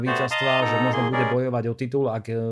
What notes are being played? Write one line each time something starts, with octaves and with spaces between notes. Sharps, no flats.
A3 B3 F#4 G4 C5 D5
D#5 F5 A5 A#5 C6 D#6
B2 D#4 A4 A#5
E2 A#3 G#4 C6
G3 G#3 C#4 G#4 A#4 D5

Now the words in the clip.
víťazstva, že možno bude bojovať o titul, ak e,